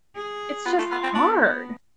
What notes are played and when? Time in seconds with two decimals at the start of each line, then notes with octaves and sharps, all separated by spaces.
0.17 G#4
0.66 B3 F4
0.78 A3
0.91 B3
1.03 C4
1.15 B3 D4